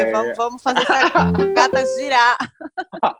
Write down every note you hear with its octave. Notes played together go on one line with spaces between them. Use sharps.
F2
G4
C5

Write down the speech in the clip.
Vamos, vamos fazer essa gata girar.